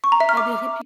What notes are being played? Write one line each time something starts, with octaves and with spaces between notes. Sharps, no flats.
C#6
A#5
E5
F6
D6